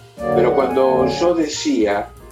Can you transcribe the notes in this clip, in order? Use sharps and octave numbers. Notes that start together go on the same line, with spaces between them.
F2 D3 F#3 A#3 D5
F#5
F#5
G#5
F2 D3 F#3 A#3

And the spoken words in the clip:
pero cuando yo decía